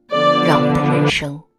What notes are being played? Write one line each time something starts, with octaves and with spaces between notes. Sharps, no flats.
D3 F3 B3 D4 D5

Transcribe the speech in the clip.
让我们的人生